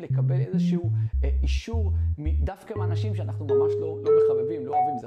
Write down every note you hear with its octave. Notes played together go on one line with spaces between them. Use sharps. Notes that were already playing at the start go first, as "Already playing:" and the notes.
C3
F3
A2
C2
E2
D2
G#2
G#4
A4
F#5